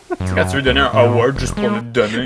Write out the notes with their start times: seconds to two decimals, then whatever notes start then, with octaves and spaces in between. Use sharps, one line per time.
0.20 F#2
0.67 C#2
0.93 A2
1.36 F1
1.57 G#3